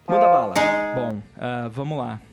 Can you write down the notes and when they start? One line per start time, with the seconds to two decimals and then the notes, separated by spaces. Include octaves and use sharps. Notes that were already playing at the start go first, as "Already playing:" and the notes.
0.08 F3
0.55 G#3 D#4 G#4